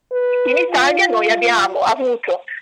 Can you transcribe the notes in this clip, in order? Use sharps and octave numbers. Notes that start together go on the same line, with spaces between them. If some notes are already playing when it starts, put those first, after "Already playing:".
B4
F4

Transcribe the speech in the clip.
In Italia noi abbiamo avuto